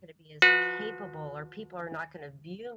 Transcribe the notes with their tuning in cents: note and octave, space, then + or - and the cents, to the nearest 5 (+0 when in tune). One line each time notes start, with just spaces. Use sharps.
F3 -5 F#4 -30 B4 +0